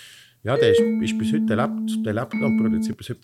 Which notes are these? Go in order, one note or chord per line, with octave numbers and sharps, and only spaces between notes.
A#4
A3
A3